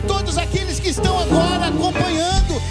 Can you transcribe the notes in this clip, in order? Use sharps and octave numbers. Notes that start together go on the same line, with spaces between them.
G#3
F2 G#4 A4
E3 G3 G#3 D4 F4 F#4
D#3
A2 D5 G#6 D#7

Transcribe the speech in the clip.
todos aqueles que estão agora acompanhando,